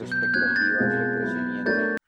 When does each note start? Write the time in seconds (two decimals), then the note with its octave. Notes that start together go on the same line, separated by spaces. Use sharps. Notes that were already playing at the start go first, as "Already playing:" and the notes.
Already playing: B2 F#3 B3
0.12 G6
0.23 G6
0.34 A#3 C#4 F#4 F#6 G#6
0.56 G6 A6
0.77 B2 G#3 C4 F4 A#4
1.22 F#3 B3 E4
1.65 A3 D4 F#4 A#4 C#5 G6 A6